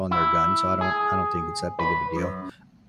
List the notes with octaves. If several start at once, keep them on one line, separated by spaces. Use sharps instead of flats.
E4
G#4
B4
F#2